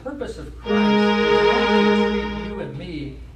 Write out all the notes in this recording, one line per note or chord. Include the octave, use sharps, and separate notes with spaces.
G#3 A#4